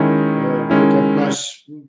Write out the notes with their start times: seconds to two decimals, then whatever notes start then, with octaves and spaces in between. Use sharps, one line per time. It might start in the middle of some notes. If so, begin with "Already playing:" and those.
Already playing: D#3 G#3 C#4 E4
0.70 D#3 G#3 C#4 E4